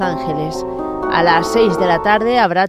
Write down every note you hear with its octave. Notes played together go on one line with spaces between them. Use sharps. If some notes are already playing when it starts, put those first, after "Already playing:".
C3 F#3 A3 C4
C3 F#3 A3
D#4
A2 A3 F#4
A4
F#4
A4
A2 A3 A#4
A#4
A4